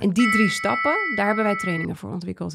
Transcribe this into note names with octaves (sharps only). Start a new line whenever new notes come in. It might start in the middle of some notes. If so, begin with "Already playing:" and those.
E6 B6 C#7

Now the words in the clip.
En die drie stappen, daar hebben wij trainingen voor ontwikkeld.